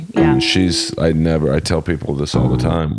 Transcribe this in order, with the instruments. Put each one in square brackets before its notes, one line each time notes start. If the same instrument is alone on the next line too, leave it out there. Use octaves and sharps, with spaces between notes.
[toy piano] E4 D5 F#5
[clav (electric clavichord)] B1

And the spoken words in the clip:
I yeah. mean, she's. I never. I tell people this all the time